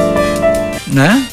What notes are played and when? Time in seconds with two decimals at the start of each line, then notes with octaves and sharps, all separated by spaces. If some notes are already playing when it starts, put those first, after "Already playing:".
Already playing: G2 F3 A3 D5 E5
0.16 D5
0.42 E5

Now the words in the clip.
né?